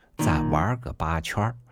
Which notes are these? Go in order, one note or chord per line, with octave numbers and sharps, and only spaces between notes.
A#2 D#3